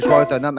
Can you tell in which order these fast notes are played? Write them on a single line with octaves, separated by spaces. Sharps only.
B4 D#4 F4 E5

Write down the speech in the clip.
joueur autonome